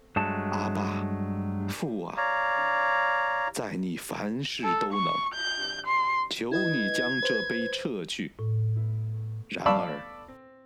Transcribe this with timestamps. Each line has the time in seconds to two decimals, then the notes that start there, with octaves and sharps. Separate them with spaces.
0.16 G2 F#3 G#3 A3 A5
2.17 C#5 D5 F5 A#5
4.64 A4
4.93 C#6
5.35 G6
5.87 C6
6.51 E4 B4 D#5 G#6
7.23 B4 C5
8.39 A2
9.66 D5 F5 A5 B5 C#6 E6